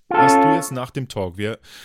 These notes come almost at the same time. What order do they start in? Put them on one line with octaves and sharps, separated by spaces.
F4 A4 C#4